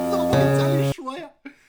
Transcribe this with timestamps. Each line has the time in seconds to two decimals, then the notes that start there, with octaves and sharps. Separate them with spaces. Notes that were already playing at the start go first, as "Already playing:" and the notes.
Already playing: F2
0.33 C#3